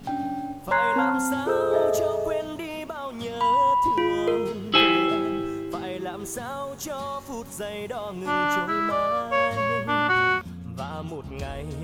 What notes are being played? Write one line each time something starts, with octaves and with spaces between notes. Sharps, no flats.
C#4 D4 G5
C#5 A#5 C6 F#6 G#6 C7
C4 A5 F6
F4 G#4 A4 C5 E6 G6
G#4 A4 D#5 E5
B5
F4
A#4
E4 G4 C5 G#5
D4
E4
D5
C#5
C#5
D4
F#4